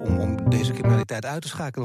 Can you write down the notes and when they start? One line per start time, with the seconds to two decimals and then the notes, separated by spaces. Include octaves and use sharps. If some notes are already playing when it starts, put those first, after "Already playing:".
Already playing: A#3
0.08 F2 C4
0.46 B2 G3
0.84 A#2 G3